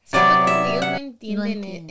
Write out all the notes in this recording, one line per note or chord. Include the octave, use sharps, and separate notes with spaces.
C3 F#3 B3 D5
E5
F#5